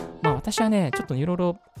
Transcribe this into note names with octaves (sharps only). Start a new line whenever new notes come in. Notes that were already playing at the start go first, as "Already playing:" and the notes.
Already playing: E2 C3 F3
A4
A4
G4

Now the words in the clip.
まあ私はね、ちょっといろいろ